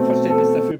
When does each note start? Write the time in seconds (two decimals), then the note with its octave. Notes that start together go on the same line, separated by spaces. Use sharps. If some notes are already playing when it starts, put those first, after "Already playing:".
Already playing: B2 A3 C4
0.30 A4